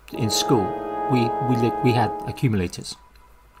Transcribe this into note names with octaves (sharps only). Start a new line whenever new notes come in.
A#1 A2 D#4 G#4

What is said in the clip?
in school, we we we had accumulators,